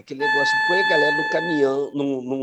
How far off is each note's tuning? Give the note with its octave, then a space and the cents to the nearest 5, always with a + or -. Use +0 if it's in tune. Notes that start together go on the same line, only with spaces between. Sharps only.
A5 -15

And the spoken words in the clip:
Aquele negócio, põe a galera no caminhão, num,